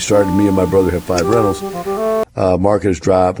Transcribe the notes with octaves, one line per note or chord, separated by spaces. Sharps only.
D4
F4
G4
G3
F3
G3
A3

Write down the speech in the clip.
started. Me and my brother have five rentals. Uh, market has dropped.